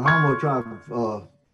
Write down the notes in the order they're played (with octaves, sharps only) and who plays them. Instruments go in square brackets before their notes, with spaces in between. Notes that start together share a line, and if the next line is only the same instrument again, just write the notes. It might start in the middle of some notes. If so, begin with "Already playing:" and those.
[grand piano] C6 C#6 F6 G#6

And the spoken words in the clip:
how much I've uh,